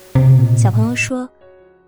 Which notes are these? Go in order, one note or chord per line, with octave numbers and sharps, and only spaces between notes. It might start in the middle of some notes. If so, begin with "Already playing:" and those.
C3
A#2
A2